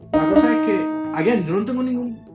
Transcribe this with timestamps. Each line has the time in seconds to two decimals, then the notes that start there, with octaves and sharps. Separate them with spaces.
0.14 D#4
0.31 D4
0.36 D#4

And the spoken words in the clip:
La cosa es que, again, yo no tengo ningún,